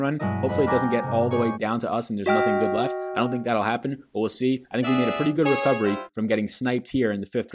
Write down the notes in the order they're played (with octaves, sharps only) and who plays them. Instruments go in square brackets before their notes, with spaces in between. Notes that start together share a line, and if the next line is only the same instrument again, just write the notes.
[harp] G2 B2 F#3 G#3 E4 D#5
F2 B5
G5 G#5 A#5 D6 F6 F#6
G#2 C3
G4 G#4 C#5
[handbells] F#4 D#5 G5 F6
[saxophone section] B3 D4 G#4 D5 E5
G#4 C#5
G3 E4 F4 C5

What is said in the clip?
run. Hopefully it doesn't get all the way down to us and there's nothing good left. I don't think that'll happen, but we'll see. I think we made a pretty good recovery from getting sniped here in the fifth